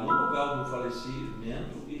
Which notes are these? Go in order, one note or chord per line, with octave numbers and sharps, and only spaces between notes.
B5 E6 F6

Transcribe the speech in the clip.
no local do falecimento e